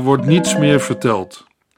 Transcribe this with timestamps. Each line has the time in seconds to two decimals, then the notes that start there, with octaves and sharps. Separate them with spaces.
0.19 F#3
0.28 B4
0.37 C4
0.46 G3
0.56 C5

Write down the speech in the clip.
wordt niets meer verteld.